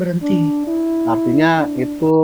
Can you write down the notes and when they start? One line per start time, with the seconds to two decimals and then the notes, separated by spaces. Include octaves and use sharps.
0.22 D4
0.67 E4
1.58 D4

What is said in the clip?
berhenti. Artinya itu